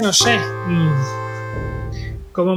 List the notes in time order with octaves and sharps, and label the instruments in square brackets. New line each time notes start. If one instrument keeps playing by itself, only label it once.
[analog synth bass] A2 [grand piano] G4 G#6 [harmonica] A4 C5 [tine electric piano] C6 C#6 D#6
[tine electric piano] G1 C#2